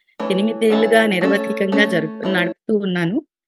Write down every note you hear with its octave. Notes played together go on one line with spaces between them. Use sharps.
E3 A3 C#5
E3 A3 C#4 A4 C#5
A3 C#4 A4 C#5
A3 C#4 A4 C#5
A3 E4 C#5